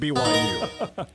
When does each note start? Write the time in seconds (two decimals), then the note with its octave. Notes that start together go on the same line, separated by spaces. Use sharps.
0.16 B3
0.25 D#4
0.34 A#4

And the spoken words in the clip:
BYU.